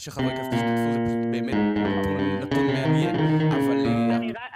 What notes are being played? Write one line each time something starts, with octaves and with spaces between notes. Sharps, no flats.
C3
A#2
G#2
G#2
G2
G2
C#3
C3
D#3
F3
C#3
D#3
D#3
D#3
C#3
A#2